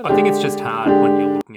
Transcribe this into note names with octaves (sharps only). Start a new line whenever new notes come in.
D3 G#3 D4 G4
D3 G#3 D4 G4